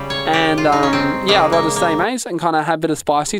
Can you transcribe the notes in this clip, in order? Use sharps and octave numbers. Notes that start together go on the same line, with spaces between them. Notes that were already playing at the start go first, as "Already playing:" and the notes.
Already playing: C#3 G3
C#5
G4
F4
D#4
C#4
C4
C#3 G#3 A#3
A#3
A#3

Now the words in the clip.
And um, yeah, I'd rather stay mates and kind of have a bit of spicy